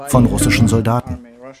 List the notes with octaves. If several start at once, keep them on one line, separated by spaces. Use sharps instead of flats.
G1 C4
D4
G2 D3